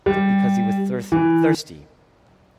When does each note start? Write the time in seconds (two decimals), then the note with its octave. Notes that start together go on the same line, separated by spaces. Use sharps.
0.06 G3
1.12 E3